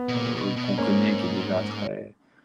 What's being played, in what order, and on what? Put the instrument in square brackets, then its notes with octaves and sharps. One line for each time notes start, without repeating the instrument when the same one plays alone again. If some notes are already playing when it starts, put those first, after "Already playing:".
Already playing: [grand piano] B3
[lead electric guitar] B2
A#2
B2
B2
[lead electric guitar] G#2 [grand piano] A#3 C#4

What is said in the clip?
qu'on connaît qui est déjà très,